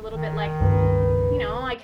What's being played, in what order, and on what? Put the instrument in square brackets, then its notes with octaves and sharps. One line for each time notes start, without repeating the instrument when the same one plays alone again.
[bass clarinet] D#3
[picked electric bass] C#2 G2 [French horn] B4